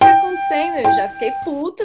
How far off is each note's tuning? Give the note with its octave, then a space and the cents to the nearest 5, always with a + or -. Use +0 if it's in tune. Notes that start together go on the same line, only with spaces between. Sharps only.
G5 +5
G5 +5